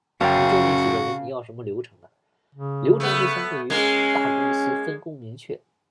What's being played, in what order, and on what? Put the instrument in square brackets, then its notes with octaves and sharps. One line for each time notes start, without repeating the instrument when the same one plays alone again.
[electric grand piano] F#2 G5 [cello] C#3 [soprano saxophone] F#4 [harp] F5 A5
[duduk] C#3
[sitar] A3 B3
[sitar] G#3 A#3 A#4 [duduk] C#4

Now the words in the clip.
你就那几个人，你要什么流程呢？流程是相对于大公司分工明确，